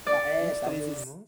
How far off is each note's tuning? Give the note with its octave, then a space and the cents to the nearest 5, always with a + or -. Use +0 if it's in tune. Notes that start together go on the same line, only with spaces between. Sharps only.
D5 +0 C#6 +30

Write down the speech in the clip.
Pô, é, 23 talvez, irmãos.